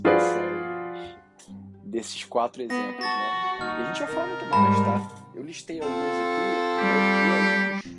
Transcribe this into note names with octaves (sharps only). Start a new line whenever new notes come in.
F3 F4 F#4 G#4 B4 D5
B3 A#6
F#4 A5 A6 A#6
D#4 F6
A#4
G#2 G3 A5 B5
C4 F4 A4
G3 G4